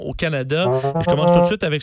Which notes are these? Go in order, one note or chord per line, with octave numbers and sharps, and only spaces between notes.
B2
C3
C#3
E3
F3
F3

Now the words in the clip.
au Canada. Et je commence tout de suite avec